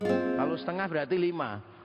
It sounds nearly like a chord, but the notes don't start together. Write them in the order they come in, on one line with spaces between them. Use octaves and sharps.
G#3 F4 C4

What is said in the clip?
Kalau setengah berarti lima.